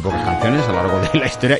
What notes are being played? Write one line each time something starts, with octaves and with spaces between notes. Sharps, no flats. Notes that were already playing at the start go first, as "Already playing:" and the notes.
B1 A#2 F3 G#5
F#5
D5
B4
A#4
D#5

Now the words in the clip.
pocas canciones a lo largo de la historia.